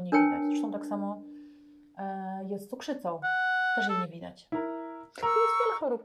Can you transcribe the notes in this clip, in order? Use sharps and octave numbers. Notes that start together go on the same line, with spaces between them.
D4 A#4 B4 C#5 G5 A5
F#5
A4
E4 A#4
A#4 C#6 E6